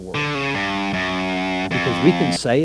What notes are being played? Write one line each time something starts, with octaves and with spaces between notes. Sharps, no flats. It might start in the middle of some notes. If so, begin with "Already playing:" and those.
D3
C#3
G2
F#2
F2